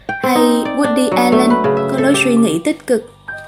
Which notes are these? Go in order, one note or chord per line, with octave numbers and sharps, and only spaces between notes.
G5
C4
D#4
D5
D4
F#3
A3
B4
C#3
E5
A4
G4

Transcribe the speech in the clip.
hay Woody Allen có lối suy nghĩ tích cực.